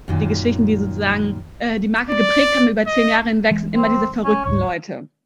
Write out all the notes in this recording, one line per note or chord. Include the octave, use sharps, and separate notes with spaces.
F#2 A#2 D#3
D5
D#5
E3 G#3
C4
C#4
G1 D2 G#2 C#5